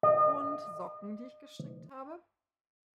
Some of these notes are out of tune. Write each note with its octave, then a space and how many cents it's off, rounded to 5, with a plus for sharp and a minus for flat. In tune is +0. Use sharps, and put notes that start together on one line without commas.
D#5 -35